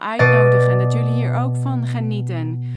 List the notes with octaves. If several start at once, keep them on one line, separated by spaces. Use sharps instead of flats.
B2 D5 D#5 A6